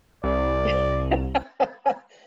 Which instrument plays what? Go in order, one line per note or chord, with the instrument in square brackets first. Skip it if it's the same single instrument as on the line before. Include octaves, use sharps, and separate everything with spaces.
[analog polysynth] C2 [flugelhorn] D5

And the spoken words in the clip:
It.